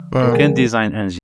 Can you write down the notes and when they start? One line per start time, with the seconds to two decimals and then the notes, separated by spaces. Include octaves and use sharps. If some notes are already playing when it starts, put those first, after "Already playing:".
Already playing: D3 F3
0.23 A#4
0.31 D2 D3 F3 G#3 G#4